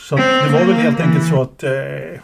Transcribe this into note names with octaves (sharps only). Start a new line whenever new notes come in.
C4
A#3
E3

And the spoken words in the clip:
Så det var väl helt enkelt så att eh,